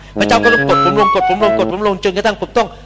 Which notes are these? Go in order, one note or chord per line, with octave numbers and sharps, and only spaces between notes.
G#2
G#6
C#3
E6
C#6
F#5
A2 E5